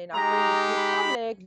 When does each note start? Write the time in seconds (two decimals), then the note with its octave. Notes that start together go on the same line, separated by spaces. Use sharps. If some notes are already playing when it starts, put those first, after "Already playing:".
0.14 G#3 D#4 G4 A#5
0.78 B5